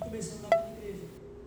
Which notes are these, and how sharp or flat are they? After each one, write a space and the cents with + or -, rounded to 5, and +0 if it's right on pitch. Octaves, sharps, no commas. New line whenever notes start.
E5 -5
E5 +25